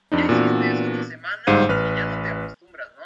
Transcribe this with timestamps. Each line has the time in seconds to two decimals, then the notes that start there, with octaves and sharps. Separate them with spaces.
0.12 F2 D4 D#4
0.29 A#2 E3 B3 C4 D4 F#4
1.47 G1 G#2 G3 C5 F5 D#7
1.69 A1 B4 F6